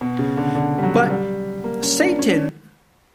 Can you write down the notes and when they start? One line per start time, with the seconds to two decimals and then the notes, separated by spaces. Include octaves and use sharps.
0.01 B2
0.19 C#3
0.37 D3
0.55 D3
0.78 G3
0.83 F#3
1.10 G3
1.64 A#3
1.83 C#4
2.00 D4
2.19 C#4
2.30 D4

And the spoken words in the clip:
But Satan